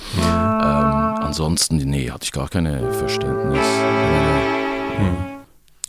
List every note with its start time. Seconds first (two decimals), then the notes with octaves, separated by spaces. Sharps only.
0.12 A3
2.80 A2 G4
3.54 C#4 E4 A4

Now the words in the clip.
Mhm. Ähm, ansonsten, nee, hatte ich gar keine Verständnis. Ich meine, mhm